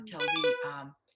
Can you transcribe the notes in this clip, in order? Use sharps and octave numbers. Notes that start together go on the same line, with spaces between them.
B4
G#5
D6
B4